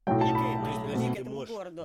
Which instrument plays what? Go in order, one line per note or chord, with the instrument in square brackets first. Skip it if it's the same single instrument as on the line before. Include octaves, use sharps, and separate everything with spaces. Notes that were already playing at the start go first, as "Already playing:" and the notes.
[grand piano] B1 A2 F#3 A3 G5
A5
B5
B2 A3 C4